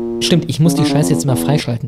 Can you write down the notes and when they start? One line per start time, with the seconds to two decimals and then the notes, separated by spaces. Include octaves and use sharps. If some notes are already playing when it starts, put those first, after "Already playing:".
Already playing: A#2
0.65 C#3
0.77 D3
0.89 C#3
1.01 F2
1.11 E2
1.27 E2